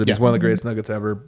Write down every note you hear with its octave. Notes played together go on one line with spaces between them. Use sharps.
F#3
F3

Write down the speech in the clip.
He's Yeah. one of the greatest nuggets ever.